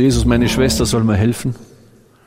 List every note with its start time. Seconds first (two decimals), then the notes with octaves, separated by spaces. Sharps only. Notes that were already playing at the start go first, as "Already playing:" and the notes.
0.12 C2
0.33 D1
0.77 G#3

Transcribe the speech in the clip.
Jesus, meine Schwester soll mir helfen.